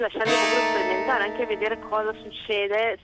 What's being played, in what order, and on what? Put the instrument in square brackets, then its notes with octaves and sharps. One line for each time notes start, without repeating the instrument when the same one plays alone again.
[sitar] A3 A#3 D#4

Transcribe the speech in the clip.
lasciarli proprio sperimentare, anche vedere cosa succede